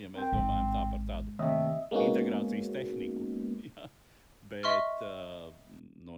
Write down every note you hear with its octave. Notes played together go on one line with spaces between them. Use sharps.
C4 A#4 G5
A1 G#2
D#2 C3 A3 D#5 E5
G#3 A#3 B3 C#4 D#4 F#4
D#5 E5 C6 C#6 F6